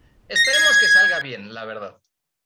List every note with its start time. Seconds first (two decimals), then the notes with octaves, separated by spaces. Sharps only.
0.36 A#6
0.44 C7
0.53 G#6